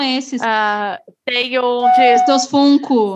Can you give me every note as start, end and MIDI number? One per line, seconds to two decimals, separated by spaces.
1.81 2.40 78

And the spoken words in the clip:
esses. Ah, tenho um de... Os teus Funko.